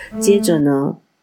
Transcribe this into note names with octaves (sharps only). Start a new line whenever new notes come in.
A3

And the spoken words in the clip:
接着呢，